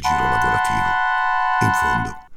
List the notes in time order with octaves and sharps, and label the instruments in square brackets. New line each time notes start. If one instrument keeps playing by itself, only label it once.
[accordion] F#5 A5 B5 C6 F#6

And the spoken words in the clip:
giro lavorativo. In fondo,